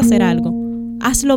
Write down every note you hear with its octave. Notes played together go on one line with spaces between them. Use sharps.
A#3